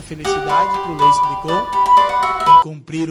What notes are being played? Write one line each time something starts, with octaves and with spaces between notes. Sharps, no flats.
G4 F#5
B4 D5 C6
G4
B4 D5
G4
B4 D5
G4 B5
B5
B4 D5 C6
F#5
F#4 E5
E5
B4